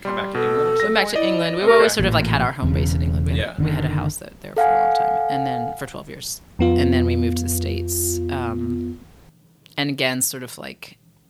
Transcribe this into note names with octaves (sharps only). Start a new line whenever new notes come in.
G3 C6
B2 A4
A#6
E4 D5 D#5
G4 A#4
A1 A#2
E1 E2 C#3
F#1 D3 D#3
A4 F5 F#5 G#5
F2 B3 F4